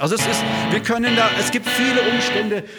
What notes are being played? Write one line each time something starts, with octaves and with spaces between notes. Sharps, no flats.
A2 C#3
B2 D4
B3 D4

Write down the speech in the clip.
Also es ist, wir können da, es gibt viele Umstände.